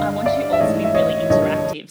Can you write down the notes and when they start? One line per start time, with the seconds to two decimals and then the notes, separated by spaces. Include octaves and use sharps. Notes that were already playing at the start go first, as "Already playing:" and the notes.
Already playing: G2 D3 G3 D#5 F5
0.25 D5 E5
0.53 E5
0.60 G#2 E3 A3 C#5 D#5
0.84 E5
0.94 C#5 D#5
1.29 G2 D3 F3 A#3 C#5 D#5